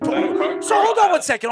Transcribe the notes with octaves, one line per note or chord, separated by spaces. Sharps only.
C#4 D#4
E4 F#4
F4 G4